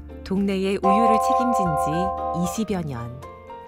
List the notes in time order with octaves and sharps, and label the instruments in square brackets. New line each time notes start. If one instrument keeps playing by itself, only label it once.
[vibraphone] C5 F5 G5 C6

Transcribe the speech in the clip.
동네의 우유를 책임진 지 20여 년.